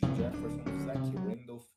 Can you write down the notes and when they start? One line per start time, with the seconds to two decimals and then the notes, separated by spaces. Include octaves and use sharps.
0.02 C3 D#3 E3 B3
0.16 E2 C#3 F#3 B3
0.32 D1 D4
0.66 D#1 D3 F#3 C#4
0.94 C3
1.16 F#3